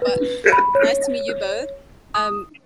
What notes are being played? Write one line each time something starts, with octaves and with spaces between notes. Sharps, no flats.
B4
B5
C#5
D#6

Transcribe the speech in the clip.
But nice to meet you both. Um,